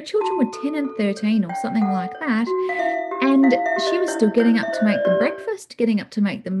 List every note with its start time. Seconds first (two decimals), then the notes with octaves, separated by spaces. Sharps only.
0.20 F#4 A5
0.53 A4
0.85 A4
1.17 C#5
1.49 C#5 G5
1.81 A4 F#5
2.15 C#5
2.47 F#4
2.69 F5
2.79 E4 E5
3.11 G4
3.43 E4 F5
3.66 E5
3.76 G4
3.87 D#5
4.08 E4 C#5
4.40 E4 C#5
4.63 E5
4.73 C5 D#5
4.89 D5
5.05 G4 D5
5.21 C#5